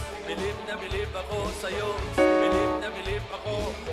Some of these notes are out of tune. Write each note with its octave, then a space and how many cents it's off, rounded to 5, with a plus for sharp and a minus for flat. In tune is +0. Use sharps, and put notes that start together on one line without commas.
D#4 +0 F#4 +0 C#5 +0